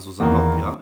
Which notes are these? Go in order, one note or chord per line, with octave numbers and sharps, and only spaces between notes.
E2 D#3 A#3